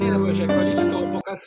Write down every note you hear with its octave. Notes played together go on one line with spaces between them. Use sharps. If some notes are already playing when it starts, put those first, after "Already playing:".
Already playing: G2 E3 G3
D4 D5
F4 F5